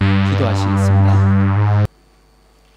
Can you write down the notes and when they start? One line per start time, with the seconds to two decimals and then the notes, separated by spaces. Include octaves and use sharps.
0.01 G2
1.56 G#2